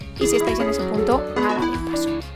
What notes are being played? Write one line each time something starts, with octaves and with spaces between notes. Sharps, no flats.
E3 G#4
G#4
E4
F#4
C#4 G#4
F#3
A4
D4
B3 G#4
F#4
B3
E4
E3
D4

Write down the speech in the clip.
y si estáis en ese punto, a dar el paso.